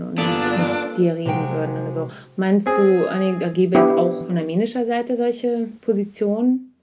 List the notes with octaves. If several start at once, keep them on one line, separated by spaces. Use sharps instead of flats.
G2 A#3 B3 D4 F4 A4 B4
C3 F3 F#3 G#3 G5
C4 G#4
B3 D4 E4 G4